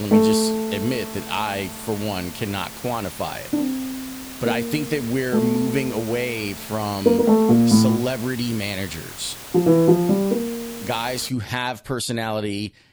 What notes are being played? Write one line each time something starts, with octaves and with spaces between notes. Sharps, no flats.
A3
D4
C4
A#3
A3
A#3
A#3
A3
A#2
A2
F3
E3
F3
G3
A#3